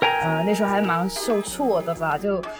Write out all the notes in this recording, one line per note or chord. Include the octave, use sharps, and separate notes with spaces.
A#4 G5 G#5 A#5